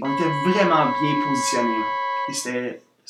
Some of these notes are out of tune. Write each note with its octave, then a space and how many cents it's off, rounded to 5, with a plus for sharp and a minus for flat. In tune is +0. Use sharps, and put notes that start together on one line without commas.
C#5 -20 B5 +0